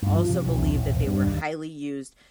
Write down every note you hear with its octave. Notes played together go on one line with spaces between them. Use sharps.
G2
F3
C3
B1
E2
A#1
E1
G2
D#2